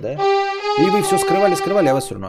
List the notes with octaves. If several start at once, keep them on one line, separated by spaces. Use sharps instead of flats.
G4
G#4
G4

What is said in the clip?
да. И вы все скрывали, скрывали, а вас все равно